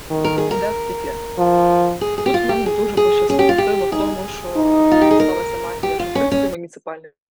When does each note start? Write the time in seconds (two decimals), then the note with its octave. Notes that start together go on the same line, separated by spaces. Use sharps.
0.11 D#3
0.25 A#4
0.38 G#4
0.51 A#4
1.38 F3
2.01 G#4
2.18 G#4
2.26 G4
2.34 F4
2.49 G4
2.66 G#4
2.97 G#4
3.29 C#4 G#4
3.39 G4
3.49 F4
3.58 G4
3.92 D#4 G#4
4.57 D#4
4.91 F4
5.01 G4
5.11 G#4
5.20 A#4
5.83 G4
6.00 F4
6.15 C#4
6.32 C#4